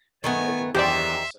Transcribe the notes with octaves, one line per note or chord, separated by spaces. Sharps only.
D#3 A3 B3 G#5
E2 D#3 G4 C5 D5 E5 G5 C6